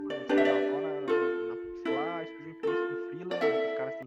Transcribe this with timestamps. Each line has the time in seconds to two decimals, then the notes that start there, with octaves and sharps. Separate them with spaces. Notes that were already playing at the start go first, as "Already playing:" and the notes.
Already playing: D4 G4
0.10 D5
0.29 D4 G4 B4 D5
0.37 E5
0.45 D5
1.08 F4 A4
1.85 E4 A4
2.63 F4 A4
3.31 D5
3.41 E4 A4 E5